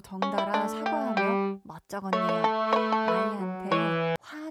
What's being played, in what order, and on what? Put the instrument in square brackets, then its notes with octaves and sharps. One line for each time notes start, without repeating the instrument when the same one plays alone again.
[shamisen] C#4
E4
[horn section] A3 [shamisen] D4
[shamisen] G4
[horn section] G3 [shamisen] G4
[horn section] A3 [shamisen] C#5
[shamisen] C#5
A4
C#5
B4
A4
B4
[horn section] F#3
[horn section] E3 [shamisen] C#5